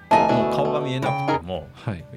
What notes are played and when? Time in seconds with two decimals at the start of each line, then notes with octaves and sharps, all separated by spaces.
0.11 F1 D2 A#3 E4 D#5 G#5 A5
0.29 B2 A3 D4 E4
0.65 A3
1.02 C#3 G5
1.28 D#4 G#4 A#4